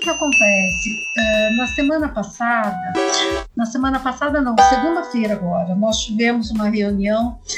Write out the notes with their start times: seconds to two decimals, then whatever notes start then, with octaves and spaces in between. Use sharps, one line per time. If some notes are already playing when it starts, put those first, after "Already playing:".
0.02 F7
0.32 E7
1.18 A6
2.43 F#5
2.95 E4 G4 C#5
4.58 B3 G5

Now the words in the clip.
que acontece? Uh, na semana passada, na semana passada não, segunda-feira agora, nós tivemos uma reunião